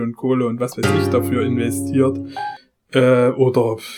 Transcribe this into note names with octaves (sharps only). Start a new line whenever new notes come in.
G2 C#3 F4 G4
G5 G#5